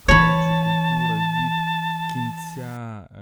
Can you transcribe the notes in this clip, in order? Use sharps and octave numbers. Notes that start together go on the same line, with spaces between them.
E3 D4 C#5 A5 B5